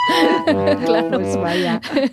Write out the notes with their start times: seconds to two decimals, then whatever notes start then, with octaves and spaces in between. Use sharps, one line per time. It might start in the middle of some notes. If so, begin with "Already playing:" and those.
Already playing: B5
0.09 E3
0.44 G2
0.79 E3
1.15 G2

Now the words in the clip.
claro. Pues vaya,